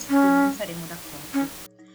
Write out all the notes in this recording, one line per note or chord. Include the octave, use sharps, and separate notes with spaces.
C#4
C#4